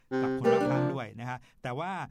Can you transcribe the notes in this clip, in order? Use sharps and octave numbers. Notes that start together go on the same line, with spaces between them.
C3
G3 A3 A#4 B4
C3 A#3 D4
F3